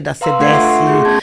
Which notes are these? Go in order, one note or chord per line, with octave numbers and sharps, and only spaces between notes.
B4 F5 A#5 C6 E6
A3 D4 F#5 C6 G#6
F4 A4 E5 C#6 C7
F#5
A3 F#4 G#4 C6 G6
B3 C#4 A5 G#6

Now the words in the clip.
da se desi,